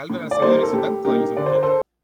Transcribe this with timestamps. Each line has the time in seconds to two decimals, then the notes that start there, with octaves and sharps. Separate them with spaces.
0.10 A2
0.31 D5
0.41 G3 A#3 D#4 C5
0.53 A#4
0.63 A4
0.73 A2 G4
1.05 G3 A#3 D#4 G4 A#4
1.37 D3 D5
1.46 C5
1.55 A#4
1.63 A4 C5